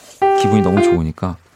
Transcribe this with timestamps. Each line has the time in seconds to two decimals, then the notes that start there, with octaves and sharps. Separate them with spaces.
0.22 G4
0.77 F4